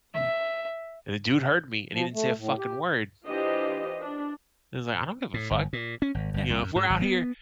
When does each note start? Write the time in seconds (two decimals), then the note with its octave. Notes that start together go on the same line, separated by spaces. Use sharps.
0.15 E5
1.91 F3
2.14 A3
2.37 A2
2.57 G4
3.26 E3 D4 F4 G4 C5 D#5
4.00 D4
5.34 A2
5.51 G1
5.73 A#2
6.02 C#4
6.14 G#1
6.34 G1
6.50 C2
6.62 F#2
6.76 G#2
6.90 G#1
7.02 B3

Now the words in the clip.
Yeah. And the dude heard me and he didn't say a fucking word. And I was like, I don't give a fuck. Yeah. You know, if we're out here